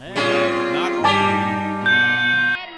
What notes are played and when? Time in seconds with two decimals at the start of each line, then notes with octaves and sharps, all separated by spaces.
0.16 G3 C4 C#4 F4 G#4
1.04 G2 G3 D#4 G4 G#5 A5 D6
1.86 B2 F#5 G6